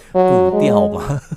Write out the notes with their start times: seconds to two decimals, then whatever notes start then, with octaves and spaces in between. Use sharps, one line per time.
0.15 F#3
0.53 G#3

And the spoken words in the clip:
古调嘛？